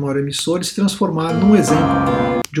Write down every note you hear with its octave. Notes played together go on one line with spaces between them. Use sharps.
G#2 A3 A#3
F#1 C#2 C#3 F#3 C4 D6
D#2 B2 B3 F4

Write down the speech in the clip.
maior emissor e se transformar num exemplo de